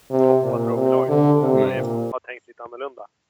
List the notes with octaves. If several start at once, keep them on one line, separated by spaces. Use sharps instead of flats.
C3
A#2
C3
D3
C3
A#2